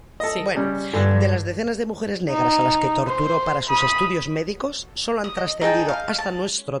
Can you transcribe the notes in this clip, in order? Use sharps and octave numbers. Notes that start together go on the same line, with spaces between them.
A4 D#5
C#3 G3
G2 D3 D4
D#4
C5
B5 D#6
D#6
D#5
D#4 G#4 G5 A5
F5
A5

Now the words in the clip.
Sí. Bueno, de las decenas de mujeres negras a las que torturó para sus estudios médicos, solo han trascendido hasta nuestro